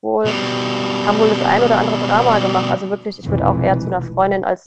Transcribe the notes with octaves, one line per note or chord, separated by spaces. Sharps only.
B2 G3
F1 B1 F2 E3 G#3